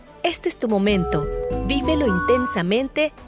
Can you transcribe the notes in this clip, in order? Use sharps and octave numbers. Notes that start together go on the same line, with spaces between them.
B1 G#4 F#5 E6
E1 B4
G#1 C4 E4 F#5
D#2 D4 B4 B5
E2 C#6 F#6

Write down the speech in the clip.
este es tu momento. Vívelo intensamente